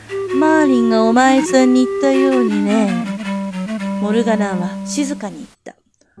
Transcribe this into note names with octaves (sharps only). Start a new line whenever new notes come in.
G4
F#4
C4
D4
D#4
F#4
G4
F#4
F#4
D4
C4
A#3
G3
A3
G3
F#3
A3
G3